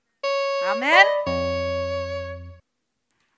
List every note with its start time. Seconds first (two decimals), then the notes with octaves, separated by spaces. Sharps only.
0.23 C#5
0.92 D5 D#5 B5
1.27 F2 C#5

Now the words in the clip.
Amen.